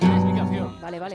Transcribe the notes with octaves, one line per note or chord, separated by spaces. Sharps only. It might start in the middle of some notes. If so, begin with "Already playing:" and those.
G2 B2 F#3